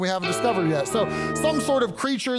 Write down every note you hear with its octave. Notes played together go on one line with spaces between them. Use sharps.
A2 F#4 G4 E5
D#2 D#5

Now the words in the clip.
we haven't discovered yet. So some sort of creature